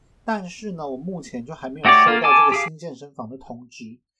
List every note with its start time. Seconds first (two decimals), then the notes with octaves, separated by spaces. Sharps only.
1.85 A3 F#4 G4 C#5 D5
2.07 A#3 F4
2.24 A4 G#5 A5 D6
2.52 G4 G#4 F5